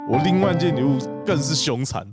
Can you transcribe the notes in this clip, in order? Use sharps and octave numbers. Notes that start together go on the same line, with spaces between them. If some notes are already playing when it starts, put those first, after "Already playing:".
Already playing: D4
C3 D5 G5
C3 C5 E5
A3
D4
C3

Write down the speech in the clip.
我另外一件礼物更是凶残。